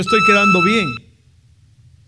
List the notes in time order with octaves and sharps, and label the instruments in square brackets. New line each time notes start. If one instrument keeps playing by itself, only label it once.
[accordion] E6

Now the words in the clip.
estoy quedando bien.